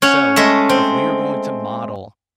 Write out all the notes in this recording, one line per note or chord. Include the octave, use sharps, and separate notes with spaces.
C#4 C#5 F#5
G#3 A3 E5
C4